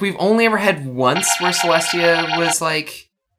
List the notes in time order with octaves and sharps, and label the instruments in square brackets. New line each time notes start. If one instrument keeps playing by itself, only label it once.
[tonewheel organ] F5 G5 G#5 A#5 F6 F#6